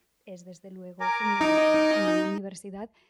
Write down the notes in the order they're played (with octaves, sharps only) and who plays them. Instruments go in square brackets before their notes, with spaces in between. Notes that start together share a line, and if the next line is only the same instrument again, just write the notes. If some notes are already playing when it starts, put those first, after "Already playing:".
[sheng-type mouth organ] A#4 G#5 D6 [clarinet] A#5
[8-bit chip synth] D#4 [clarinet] D#5